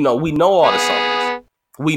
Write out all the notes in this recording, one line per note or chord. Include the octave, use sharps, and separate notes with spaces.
B3 G#4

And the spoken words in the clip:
know we know all the songs. We